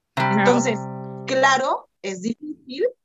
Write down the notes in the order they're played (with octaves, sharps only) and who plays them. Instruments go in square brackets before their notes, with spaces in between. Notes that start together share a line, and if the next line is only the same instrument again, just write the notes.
[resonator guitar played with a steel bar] C3 G3